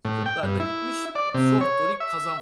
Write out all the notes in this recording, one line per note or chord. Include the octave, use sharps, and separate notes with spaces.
A2
G5
G2
E4
D5
C3
C#5
E5